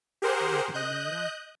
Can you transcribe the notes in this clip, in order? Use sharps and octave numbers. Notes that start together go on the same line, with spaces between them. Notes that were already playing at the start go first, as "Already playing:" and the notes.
G4 G#4 A#4 C5 F#5
D#5 F#6 G6